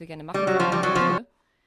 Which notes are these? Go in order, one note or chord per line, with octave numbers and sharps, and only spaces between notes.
G3
F#3
F3
G3
F#3
F3